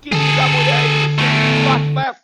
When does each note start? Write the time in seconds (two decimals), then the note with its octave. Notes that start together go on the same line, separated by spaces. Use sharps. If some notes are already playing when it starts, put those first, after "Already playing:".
0.12 D3 G#4 A4
1.19 E2 A3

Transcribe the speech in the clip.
que diz a mulher aí, Luciano. O Bismarck Maia